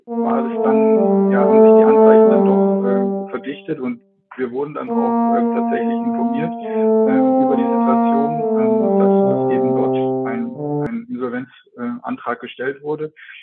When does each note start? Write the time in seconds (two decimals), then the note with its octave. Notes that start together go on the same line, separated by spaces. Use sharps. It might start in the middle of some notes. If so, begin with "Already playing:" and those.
0.08 A#3
0.52 A3
0.95 G3
1.39 A3
1.83 A3
2.26 G3
2.70 G3
4.88 A#3
5.31 A#3
5.75 A#3
6.62 A3
7.06 C4
7.49 A#3
8.37 A3
8.80 G3
9.23 C3
10.55 D3